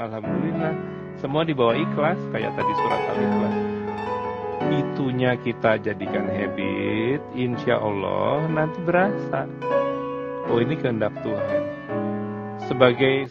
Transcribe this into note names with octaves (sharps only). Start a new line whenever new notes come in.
F#2 D3 G#3 B3 E4 E5
E5
F#4 F#5
C#3 G#3 C#4
G#4 G#5
B4 B5
B5
A4 A5
F#5
G#4 G#5
G#2 G#3 B3 A5
G#5
A4 A5
G#4 G#5
A4 A5
A5
B4 B5
A4 A5
G#4 G#5
G#5
D3 F#3 B3 D4 F#4 F#5
E5
G#2 F#3 C#4 F#4 F#5
C#4 C#5
C#4 C#5
B3 B4
B4
A4
B3 B4
D3 A3 C#4
B4
A4
B3 B4
C#3 E3 B3
B4
C#4 C#5
C#3 E3 B3
E5
D5
C#5
D4 D5
A2 G#3 D4
F#4 F#5
G#4 G#5
G#5
F#4 F#5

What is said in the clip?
alhamdulillah. Semua dibawa ikhlas, kayak tadi surat al-ikhlas. Itunya kita jadikan habit, insya Allah nanti berasa. Oh ini kehendak Tuhan sebagai